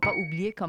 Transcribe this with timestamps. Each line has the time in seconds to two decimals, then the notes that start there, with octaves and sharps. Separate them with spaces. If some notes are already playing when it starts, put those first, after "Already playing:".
0.03 C#7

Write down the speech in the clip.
pas oublier quand